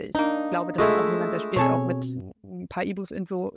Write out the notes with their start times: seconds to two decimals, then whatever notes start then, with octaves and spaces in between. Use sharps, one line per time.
0.15 A#3 D4 D#4
0.79 G#3 A3 E4 F4
1.56 B2 C4 G#4 A4 C#5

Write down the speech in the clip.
Ich glaube, das ist auch jemand, der spielt auch mit ein paar Ibus-Infos.